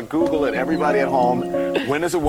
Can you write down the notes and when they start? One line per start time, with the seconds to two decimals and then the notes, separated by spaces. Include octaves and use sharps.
0.21 C#4 C#5
0.37 F4
0.54 F3
0.71 F3
0.87 C#4 D#5
1.04 F4
1.21 F3
1.38 F3
1.54 C#4 C#5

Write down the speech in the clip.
Google it. Everybody at home. When is a woman?